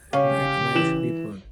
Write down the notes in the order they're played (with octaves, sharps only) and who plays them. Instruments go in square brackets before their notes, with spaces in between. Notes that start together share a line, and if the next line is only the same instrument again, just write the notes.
[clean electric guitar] C#3 [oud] C#4 [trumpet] G4 [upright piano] F5
[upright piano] E3 E7 F#7